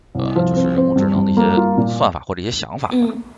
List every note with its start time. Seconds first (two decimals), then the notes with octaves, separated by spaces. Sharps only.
0.15 C2
0.36 F3
0.56 C4
0.76 C4
0.96 G2
1.16 G2
1.37 A#3
1.57 F4
1.77 A#2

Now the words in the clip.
呃就是人工智能的一些算法或者一些想法嗯。